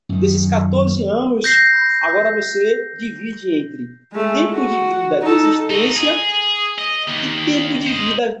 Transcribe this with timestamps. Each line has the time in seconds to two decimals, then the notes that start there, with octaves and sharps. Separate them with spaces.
0.09 F#2 D#3
1.44 G6 A#6 C7
4.13 G#3 A3
4.53 F#4
5.21 D#4 A4
5.70 D#4 F#4
5.97 G#4
6.79 D#5
7.08 D#2
7.87 C5 D#5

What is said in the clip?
Desses 14 anos, agora você divide entre tempo de vida de existência e tempo de vida